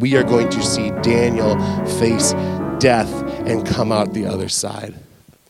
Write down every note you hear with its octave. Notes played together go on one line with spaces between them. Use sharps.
C#4
E1 D2 C#3 F#3 D4
C#4
C#4
E1 D2 C#3 F#3 C#4
F#1 F#2 D3 G3
F#1 F#2 D3 G3
F#2 D3 F#3
C#4
F#2 D3 F#3 D4
C#2 C#3 E3
C#2 C#3 E3
C#4
D4
G1 G2 F#3 A3 E4
G1 G2 F#3 A3
F#2 D3 A3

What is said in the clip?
We are going to see Daniel face death and come out the other side.